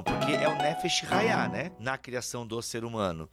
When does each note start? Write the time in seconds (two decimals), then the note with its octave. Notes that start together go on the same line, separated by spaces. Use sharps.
0.07 E2 C#3 G#3 B3 G#5
0.21 E5
0.33 E5
0.46 G#5
0.60 F#5
1.11 E2 B2 F#3 B3 F#5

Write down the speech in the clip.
Porque é o Nefesh Hayah, né? Na criação do ser humano.